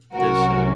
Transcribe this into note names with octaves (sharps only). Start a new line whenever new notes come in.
C2 C3 F#3 C#4 F#4 A#4